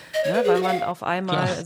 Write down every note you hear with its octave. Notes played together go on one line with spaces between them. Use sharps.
D#5
C#5
B4
G#4
F#4
F#5
F5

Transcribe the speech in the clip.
ne? weil man auf einmal Klar.